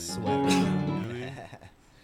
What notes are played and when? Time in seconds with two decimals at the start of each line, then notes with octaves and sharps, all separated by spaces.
0.08 F#2
0.26 F#2 C#3 C#4
0.44 F#3
0.61 F#2 D3 D4
0.79 F#3
0.87 E4